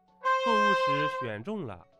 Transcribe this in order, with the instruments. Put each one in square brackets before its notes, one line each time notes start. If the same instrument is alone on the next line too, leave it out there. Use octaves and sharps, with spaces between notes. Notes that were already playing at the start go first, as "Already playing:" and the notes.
[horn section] C5